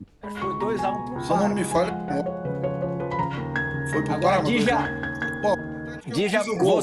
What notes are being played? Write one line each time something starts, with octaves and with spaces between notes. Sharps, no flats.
G#3 B5
C#2 C#6
B2 A#5
B2 G#5
B2
C#2
G#3
C#2
F3 G#5
G#3 F#5
F3 F#5
F3 C#5
C#3 B4
F3 C#5
F3 C#5
F3 B4
B5
C#3 A#5
D#2
D#2 G#6
C#3
G#3 A#6
C#3
G#3
C#3
D#2 G#6
D#2 G#6
D#2 G#6
D#2 G#6
D#2
D#3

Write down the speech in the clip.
Acho que foi 2x1 um pro Só não me falha Foi pro Agora, Parma? Dija, Bom, importante que Dija, eu fiz o gol.